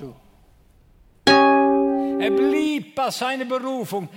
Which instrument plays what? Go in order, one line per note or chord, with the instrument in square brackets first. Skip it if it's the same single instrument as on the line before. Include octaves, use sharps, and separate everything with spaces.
[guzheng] C#4 D#5 [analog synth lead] G4 [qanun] G#5